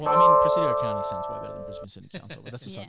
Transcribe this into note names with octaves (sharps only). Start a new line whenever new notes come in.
A4 C5 D5 E5